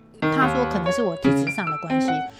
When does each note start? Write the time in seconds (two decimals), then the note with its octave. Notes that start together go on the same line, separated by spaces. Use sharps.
0.22 D#3
0.42 D#2
0.86 C#5
1.24 C#3
1.47 D7
1.67 E6
1.90 C4
2.08 F#5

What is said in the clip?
他说可能是我体质上的关系，